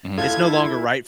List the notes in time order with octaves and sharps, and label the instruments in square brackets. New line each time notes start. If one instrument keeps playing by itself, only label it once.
[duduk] E4 [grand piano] F4 [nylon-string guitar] A4 [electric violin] G#6